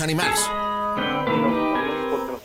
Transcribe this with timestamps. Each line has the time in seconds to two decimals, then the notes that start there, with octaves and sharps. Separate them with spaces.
0.22 G#4 A4
0.37 G#3 D#5 B5
0.97 D3 C4 B4 G5 F#6
1.27 D#3 E3 A3 A#3 B4
1.48 D#4 G4 B4
1.75 C4 G4 A#4 B4 G#5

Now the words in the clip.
animales. No, a mí no me importan los